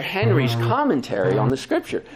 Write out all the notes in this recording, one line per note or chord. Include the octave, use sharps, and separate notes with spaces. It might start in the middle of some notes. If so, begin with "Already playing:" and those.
A#2
C3
A#2
C3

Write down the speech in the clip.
Henry's commentary on the Scripture.